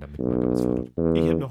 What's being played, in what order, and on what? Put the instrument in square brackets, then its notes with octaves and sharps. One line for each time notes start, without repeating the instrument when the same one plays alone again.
[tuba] B1
E2